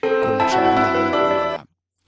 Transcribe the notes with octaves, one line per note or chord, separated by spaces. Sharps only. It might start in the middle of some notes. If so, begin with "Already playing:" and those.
C4 A4
A4
E4 A5
F#4
D5
F#4
C4 E4
B4
D4 G4
D5